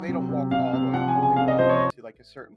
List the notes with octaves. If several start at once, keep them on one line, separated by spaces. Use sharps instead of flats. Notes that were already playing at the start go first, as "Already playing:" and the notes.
Already playing: F#3
C3
C3
C3 F5
C3
F3 F#5
G#5
C#3
G#5
C3 F5
D#5
F3 C5
C#5